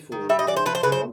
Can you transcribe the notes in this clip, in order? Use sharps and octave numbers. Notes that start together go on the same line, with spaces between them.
D#3
G3 E5
D#5
E3 D5
C5
F3 B4
C5
C#3 B4
C5